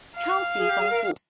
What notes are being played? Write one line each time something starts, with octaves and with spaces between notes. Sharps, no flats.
F5
G#4
G4
G#4
A#4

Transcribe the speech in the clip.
超级丰富。